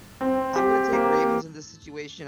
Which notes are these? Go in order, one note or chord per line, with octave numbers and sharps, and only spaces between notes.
C4
G4
A#3